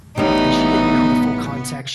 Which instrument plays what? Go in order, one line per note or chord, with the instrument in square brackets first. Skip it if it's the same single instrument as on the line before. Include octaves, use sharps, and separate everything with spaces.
[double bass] A1 E3 [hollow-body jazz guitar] A2 G3 [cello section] B3 [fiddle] D#4